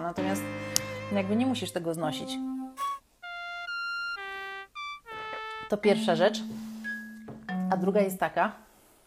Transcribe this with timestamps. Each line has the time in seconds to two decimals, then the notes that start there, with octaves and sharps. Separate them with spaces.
0.18 G#1 G#2 D4 C5
2.03 C4
2.79 C#6
3.24 F5
3.67 F6
4.17 G4
4.76 D6
5.07 A4
5.83 A3
6.84 G#6
7.49 F#3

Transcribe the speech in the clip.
Natomiast jakby nie musisz tego znosić. To pierwsza rzecz. A druga jest taka,